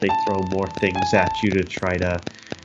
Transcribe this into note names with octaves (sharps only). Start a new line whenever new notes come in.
A5
G#5
A5